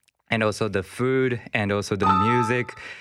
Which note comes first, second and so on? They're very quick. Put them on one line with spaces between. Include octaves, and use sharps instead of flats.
D#6 A5 E6